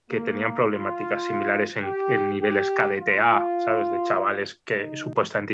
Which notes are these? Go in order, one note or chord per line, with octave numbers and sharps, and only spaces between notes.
A#3
F4
G4
G4
F4
D#4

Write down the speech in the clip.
que tenían problemáticas similares en, niveles KDTA, ¿sabes? De chavales que supuestamente